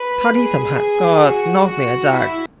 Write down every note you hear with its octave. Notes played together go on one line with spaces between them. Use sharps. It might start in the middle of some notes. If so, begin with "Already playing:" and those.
Already playing: B4
G#4
F#4
F#4
E4